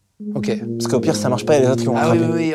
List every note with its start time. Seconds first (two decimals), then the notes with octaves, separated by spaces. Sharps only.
0.20 G#3
0.60 A#2
1.01 G#2
1.42 A#2